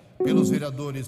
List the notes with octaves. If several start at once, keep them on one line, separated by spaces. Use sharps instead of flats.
F#3 G#3 C4 F#4